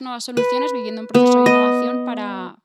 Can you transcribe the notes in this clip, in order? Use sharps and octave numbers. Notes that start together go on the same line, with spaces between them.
B4
B3
D#5